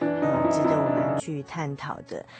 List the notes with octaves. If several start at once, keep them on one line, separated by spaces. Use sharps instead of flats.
E3 D4
D#4
F#2 D#4
E4
F#2 E4
D4
C#3